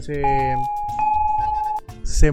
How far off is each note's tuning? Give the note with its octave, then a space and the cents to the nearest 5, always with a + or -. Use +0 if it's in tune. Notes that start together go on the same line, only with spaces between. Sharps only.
G#5 +0
G#5 +45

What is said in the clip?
se. se